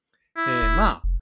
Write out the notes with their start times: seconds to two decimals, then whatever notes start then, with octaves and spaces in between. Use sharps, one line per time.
0.37 E4
0.62 E1
1.04 F1